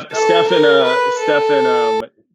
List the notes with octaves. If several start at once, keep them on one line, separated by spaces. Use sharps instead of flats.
A4
A#4
B4
A4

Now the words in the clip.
that'll- Steph and uh, Steph and um,